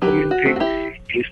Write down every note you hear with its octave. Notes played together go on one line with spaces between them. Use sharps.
F#3 G4 B4
F#4
A3 C4
F#4
E4 G4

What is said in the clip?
comenté, es